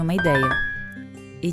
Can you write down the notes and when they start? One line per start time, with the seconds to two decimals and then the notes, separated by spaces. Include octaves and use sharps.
0.18 G6
0.27 B5
0.35 A6
0.43 D6
0.51 G#6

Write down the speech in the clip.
uma ideia e